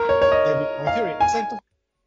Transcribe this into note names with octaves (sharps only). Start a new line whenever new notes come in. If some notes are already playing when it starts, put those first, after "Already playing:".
Already playing: A#4
C#5
C#5
D#5
F5
G#5